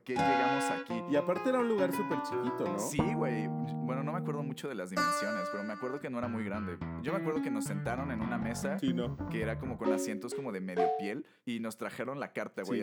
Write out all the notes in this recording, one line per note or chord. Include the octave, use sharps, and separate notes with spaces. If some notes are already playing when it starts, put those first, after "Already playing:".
C#4 B4 F5 G#5
F3
F3
G#4
A#4
C#3
B4
D4
B2
E4
F3
D#3 A#3
D4
G#2
F#2
E2
E3
C#4
D3
B1
E2
B1
F#1
G3
F3
D2 C#3
F1 F#2 D4
E3
D#2 D3
D#1 D#2 G#2
C#4 F#4 C#5
G#4
A4 F5 F#5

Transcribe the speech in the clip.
qué llegamos aquí? Y aparte era un lugar súper chiquito, ¿no? Sí, güey. Bueno, no me acuerdo mucho de las dimensiones, pero me acuerdo que no era muy grande. Yo me acuerdo que nos sentaron en una mesa que era como con asientos como de medio piel y nos trajeron la carta, güey.